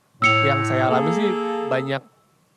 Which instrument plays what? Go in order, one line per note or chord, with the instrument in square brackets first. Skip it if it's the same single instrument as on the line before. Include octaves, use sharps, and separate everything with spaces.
[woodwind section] A2 [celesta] E6 C#7 F7
[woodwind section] A#3 G#4 A4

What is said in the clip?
yang saya alami sih banyak